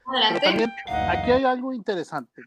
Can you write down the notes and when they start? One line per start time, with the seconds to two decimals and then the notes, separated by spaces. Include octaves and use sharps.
0.26 G5
0.88 F#1 D2 E3 D#4 D#5 F5 F#5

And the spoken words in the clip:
pero también aquí hay algo interesante.